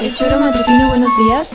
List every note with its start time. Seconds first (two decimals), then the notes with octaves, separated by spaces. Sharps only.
0.19 E5
0.67 A5
1.06 C#6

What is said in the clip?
El Choro Matutino, buenos días.